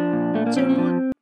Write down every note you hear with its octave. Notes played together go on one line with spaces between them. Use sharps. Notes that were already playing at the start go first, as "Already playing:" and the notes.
Already playing: F3 D4
A#2
A#2 A3
A#3
F3 C4
F3